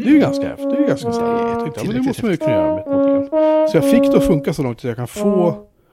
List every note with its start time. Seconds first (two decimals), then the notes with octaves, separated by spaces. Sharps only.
0.13 C#4
0.59 C#4
1.03 A#3
2.41 D#4
2.87 C#4
3.33 D#4
3.79 C#4
5.16 G#3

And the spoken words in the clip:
Det är ju ganska häftigt. Det är ju ganska så här. Det är Jag tänkte, ja, men det måste man ju kunna göra med ett modem. Så jag fick då funka så långt att jag kan få...